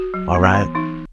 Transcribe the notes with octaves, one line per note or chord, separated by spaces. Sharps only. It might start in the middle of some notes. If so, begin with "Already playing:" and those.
Already playing: F#4
F#3
B3
E3
E3 D#4